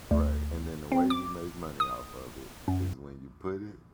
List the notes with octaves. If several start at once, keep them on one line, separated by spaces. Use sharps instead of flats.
D2
C4
D6
D#6
F#2